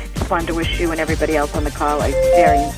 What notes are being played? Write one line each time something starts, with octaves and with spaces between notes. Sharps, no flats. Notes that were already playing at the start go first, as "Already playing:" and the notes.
C5
C5
F5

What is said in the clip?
just wanted to wish you and everybody else on the call a very